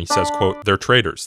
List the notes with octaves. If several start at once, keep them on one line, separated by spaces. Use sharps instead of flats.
D4 B5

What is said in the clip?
He says, "quote They're traitors.